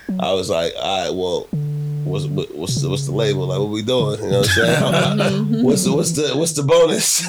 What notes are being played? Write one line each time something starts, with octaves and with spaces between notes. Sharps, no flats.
F#3
D3
B2
C#3
C#3
B2
F#2
E3
D3
C#3
D3
F#3
E3